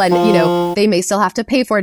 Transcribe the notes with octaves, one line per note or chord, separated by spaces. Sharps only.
F3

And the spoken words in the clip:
And, you know, they may still have to pay for it.